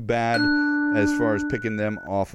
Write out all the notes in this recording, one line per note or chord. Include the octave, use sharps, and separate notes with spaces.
D4 F#6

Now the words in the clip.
bad as far as picking them off